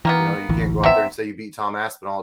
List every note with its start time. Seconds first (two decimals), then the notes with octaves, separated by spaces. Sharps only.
0.05 D#3 E3 A#3 B3
0.49 A1 D2 E3
0.83 C3 B3 E5